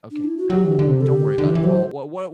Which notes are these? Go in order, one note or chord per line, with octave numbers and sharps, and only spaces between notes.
D4
E4
F#4
F#3 G4
E3
D3
D3
C3
A4
D3 G4
D3
E3
E3
F#3 C5